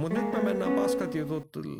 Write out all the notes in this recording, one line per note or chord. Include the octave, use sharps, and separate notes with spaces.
A3
G#3 A#3
A3 B3
B3 C#4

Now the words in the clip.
Mutta nyt me mennään paskat jutut